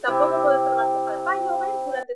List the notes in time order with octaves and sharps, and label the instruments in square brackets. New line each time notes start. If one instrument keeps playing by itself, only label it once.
[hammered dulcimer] C3 E4 G4